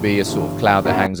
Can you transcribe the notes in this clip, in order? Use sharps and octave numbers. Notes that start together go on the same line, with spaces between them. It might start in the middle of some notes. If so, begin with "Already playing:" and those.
Already playing: A#1 G#2 F3
G1 G2 E3
A2 F#3 A#3 C#4 E4